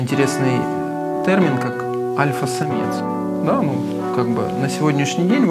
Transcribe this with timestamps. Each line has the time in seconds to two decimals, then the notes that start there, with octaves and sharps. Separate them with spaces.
0.09 E3 D4 F#4
1.40 B2 B3 F#4
2.69 A2 F#3 B3 D4
3.99 F#3 B3 F#4
5.29 E3 B3 D4 F#4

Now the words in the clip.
интересный термин, как альфа-самец. Да, ну, как бы на сегодняшний день в